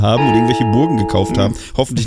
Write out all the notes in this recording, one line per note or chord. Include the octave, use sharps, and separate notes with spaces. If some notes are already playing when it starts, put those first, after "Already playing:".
E4 A4 G#5 A#5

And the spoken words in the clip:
haben und irgendwelche Burgen gekauft haben, hoffentlich